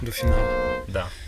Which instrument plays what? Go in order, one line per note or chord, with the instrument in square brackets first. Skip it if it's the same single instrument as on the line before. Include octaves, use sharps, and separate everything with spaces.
[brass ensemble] B1 A#3 C5